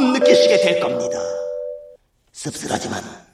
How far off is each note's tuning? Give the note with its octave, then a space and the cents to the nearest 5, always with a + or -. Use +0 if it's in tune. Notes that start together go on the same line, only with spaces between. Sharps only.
B4 +15 D5 +0